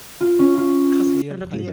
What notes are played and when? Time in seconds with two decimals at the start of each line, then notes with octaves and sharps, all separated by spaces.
0.21 F4
0.39 C#4
0.57 F4